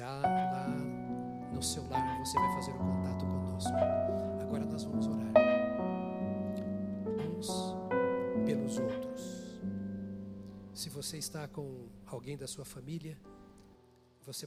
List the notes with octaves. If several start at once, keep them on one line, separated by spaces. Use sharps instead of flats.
F#3 F#5
B2
B3
E2
C4 A5
F#3 B5
F#2
F#2
B3 F#5
E5
D#5
E5
G3
A2
A2
B3 D#5
F#3
G2
G2
A3 A4
F#3
C4 B4
A2
B3 C5
F#3
G2